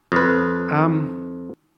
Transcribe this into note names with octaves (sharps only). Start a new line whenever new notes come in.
F2 B4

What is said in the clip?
Ehm um,